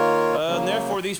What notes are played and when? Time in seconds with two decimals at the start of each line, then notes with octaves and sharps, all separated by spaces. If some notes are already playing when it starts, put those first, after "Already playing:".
Already playing: D#3 A#3 F4 A#4 C#5
0.48 C#3 F#3 A#3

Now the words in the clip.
Uh, and therefore, these